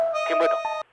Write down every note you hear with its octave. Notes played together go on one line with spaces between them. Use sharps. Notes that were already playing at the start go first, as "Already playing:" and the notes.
Already playing: E5
D#5
D#5
A5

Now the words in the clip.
听不懂。